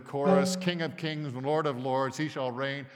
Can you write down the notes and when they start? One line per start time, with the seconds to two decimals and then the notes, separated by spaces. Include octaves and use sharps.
0.25 F#3 G4 C#5 G5